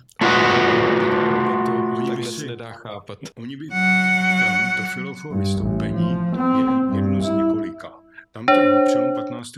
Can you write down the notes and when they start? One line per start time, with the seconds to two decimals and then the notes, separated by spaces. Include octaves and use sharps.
0.21 A3 F4 F#4 A#4 B4 D#5
3.72 F#3 F#5
5.31 G2
5.61 A1
5.94 F3
6.36 C4
6.90 G2
7.23 E4
8.48 D4 C5 C#5